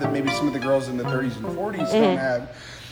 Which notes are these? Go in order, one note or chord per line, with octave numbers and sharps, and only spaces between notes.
A#2 D#3 A3 C#4 G4
A#1 F4 D5 B5 D6 D7
G#5
C#3 B3 F6
F3 G3
F#3 E5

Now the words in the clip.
that maybe some of the girls in the 30s and 40s don't have?